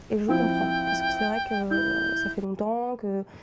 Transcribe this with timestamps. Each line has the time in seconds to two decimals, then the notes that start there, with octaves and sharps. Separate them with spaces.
0.28 F3 C4 E4 G5
1.71 E4 G6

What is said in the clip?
Et je comprends, parce que c'est vrai que euh, ça fait longtemps que